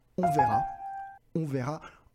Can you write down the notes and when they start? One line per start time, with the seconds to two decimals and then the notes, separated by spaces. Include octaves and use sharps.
0.23 F5
0.39 G#5
0.51 G5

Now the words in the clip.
on verra. On verra.